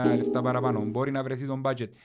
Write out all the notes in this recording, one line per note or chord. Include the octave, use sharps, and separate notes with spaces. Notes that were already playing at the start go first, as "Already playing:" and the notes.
A#3 B3 D#4 G4 G#4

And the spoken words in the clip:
λεφτά παραπάνω, μπορεί να βρεθεί τον budget.